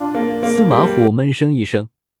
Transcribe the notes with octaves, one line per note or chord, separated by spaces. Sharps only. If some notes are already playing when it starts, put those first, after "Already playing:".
Already playing: D4 F4
A#3
A#3
G3